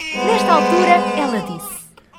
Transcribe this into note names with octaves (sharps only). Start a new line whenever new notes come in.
G3 G#3 B3 C5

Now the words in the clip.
Nesta altura, ela disse: